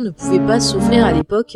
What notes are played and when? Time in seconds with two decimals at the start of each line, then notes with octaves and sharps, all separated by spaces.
0.21 C#2 C#3 A3 C#4
0.76 G3 A#3